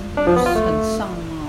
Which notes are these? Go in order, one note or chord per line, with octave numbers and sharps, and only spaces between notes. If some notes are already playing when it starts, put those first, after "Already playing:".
D4
F3
B3
F4
A3